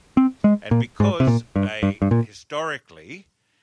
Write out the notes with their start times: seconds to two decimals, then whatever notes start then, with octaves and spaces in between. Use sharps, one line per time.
0.17 C4
0.44 G#3
0.71 A#2
1.00 G#2
1.20 C3
1.27 A#2
1.56 G2
1.83 G2
2.02 G2
2.11 A#2